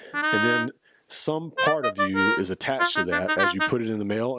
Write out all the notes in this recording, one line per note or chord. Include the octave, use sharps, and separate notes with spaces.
D4
D#4
C5
D5
D#5
D5
A#4
F4
D#4
D4
D#4
G4
F4
D#4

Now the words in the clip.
and then some part of you is attached to that as you put it in the mail,